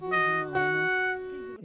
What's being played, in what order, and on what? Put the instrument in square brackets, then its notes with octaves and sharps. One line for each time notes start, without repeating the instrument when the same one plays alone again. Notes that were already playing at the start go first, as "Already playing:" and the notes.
Already playing: [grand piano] F#4
[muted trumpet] D#5
[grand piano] F#4 [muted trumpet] F#5